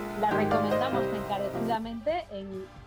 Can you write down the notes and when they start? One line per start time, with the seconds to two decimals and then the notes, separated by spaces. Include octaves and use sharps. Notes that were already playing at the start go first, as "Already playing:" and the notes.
Already playing: A#1 A#2 G#3
0.31 G#1 G#2 D#3 G#3 G4
0.51 D5 F5
0.71 C5 D#5
0.92 C2 C3 G3 C4
1.53 C3 F3 A#3